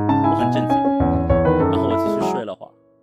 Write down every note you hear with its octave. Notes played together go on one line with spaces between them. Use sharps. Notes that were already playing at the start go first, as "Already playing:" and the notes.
Already playing: G#2
C#3 A5
E4 G#5
B2 G#5
D#4
C#4 G#5
C#4
E2
E2
E2 C#5
D#3 B4
F#2 A4
E4
E4
G#3
F#3 G#4